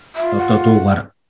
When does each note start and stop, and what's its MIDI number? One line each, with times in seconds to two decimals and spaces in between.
0.16 0.81 65
0.16 0.32 76
0.38 0.96 78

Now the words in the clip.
одоо дуугаар